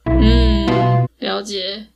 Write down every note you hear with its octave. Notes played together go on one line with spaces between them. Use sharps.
B1 E4
B2 F4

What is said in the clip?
嗯，了解。